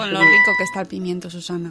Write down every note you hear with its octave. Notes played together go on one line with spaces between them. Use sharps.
B5